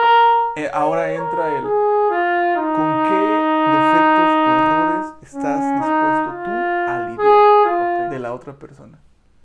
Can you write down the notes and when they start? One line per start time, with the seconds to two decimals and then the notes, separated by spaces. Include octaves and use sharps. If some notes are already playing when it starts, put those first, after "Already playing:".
Already playing: A#4
0.72 C#5
1.18 A#4
1.64 G#4
2.11 F4
2.57 D#4
5.34 C#4
5.80 D#4
6.27 F4
7.19 G#4
7.65 F4